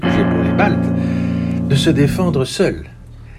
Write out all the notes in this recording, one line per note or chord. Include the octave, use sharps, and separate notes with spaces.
F2 A#2 C#4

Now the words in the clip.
que j'ai pour les Baltes, de se défendre seuls.